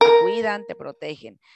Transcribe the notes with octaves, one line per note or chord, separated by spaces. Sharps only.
A#4